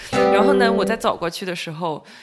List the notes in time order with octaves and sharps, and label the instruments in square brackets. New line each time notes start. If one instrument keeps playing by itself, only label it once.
[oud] G3 B3 C4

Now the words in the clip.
然后呢，我在走过去的时候，